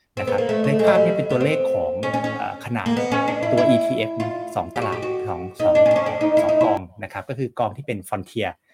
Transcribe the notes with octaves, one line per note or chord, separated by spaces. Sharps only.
C4
B3
A#3
A3
A3
G#3
F#3
G3
B3
C4
C#4
C#4
C#4
A#3
B3
C#4
D4
E4
E4
F4
G4
F#4
G4
F#4
D#4
D4
C#4
D4
C#4
D4
D#4
E4
D#4
E4